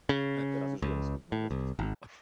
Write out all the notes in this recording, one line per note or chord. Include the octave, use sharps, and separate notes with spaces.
C#3
C#2
A2
C2
G#1